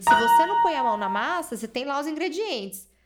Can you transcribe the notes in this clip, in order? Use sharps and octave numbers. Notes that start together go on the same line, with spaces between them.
A#5 F#6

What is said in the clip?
Se você não põe a mão na massa, você tem lá os ingredientes.